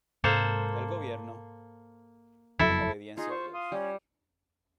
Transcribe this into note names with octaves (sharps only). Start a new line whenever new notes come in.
G#2 C3 G#3 A#3 A4 C5
F#1 F2 F#3 E4 A4
D#4 F4 G#4
C5 C#6
F5 C6 D#6
G3 C#4